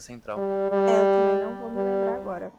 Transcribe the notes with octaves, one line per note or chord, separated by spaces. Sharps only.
G3
G3
G3